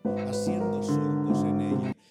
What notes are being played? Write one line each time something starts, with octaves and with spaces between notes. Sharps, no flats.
G#1 B4
B4
G#1
A#4
D3
G#1
C3